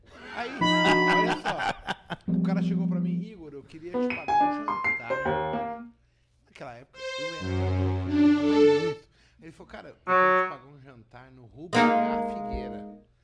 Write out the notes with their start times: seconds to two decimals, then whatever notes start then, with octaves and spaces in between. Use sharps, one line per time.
0.61 F3 D#4 B5
0.86 D4 F#4
2.28 F3 G3 G#3 B3
3.94 B3
4.10 D#7
4.28 G#5
4.40 D4
4.68 C6
4.84 C7
5.10 C5
5.25 D#2
5.53 A#3
6.93 C5
7.39 F#2
8.06 D4
8.40 A4
10.08 F#3
11.73 G#3 A#3 D#4